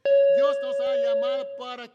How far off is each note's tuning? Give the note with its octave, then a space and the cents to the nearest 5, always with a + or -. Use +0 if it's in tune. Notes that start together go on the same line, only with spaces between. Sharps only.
C#5 +5